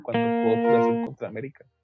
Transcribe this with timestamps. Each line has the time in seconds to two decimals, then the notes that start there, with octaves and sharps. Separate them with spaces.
0.14 A#3
0.64 F4 A#4